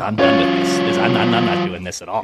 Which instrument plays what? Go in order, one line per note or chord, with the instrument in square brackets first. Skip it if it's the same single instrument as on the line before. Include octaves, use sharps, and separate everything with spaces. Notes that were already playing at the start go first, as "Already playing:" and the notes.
[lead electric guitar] F#3 F4 [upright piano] C#4 C#5